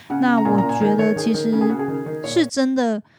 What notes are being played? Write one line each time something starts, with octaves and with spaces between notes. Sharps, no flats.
C#3 F#5
C#3
A#5
A#2 G#5
A#2 A#5
G#5
D#3 G#5
D#3 C#5
D#3 G#4
D#3
C#3 A#4
G#4
C#3 F#4
G#4
D#3
D#3
A#2 C#5